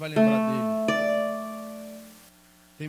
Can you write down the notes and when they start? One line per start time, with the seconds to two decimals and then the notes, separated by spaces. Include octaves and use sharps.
0.16 A3
0.88 D5